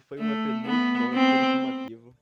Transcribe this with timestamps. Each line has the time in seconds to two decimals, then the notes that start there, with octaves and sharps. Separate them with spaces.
0.19 A3
0.65 B3
1.13 C4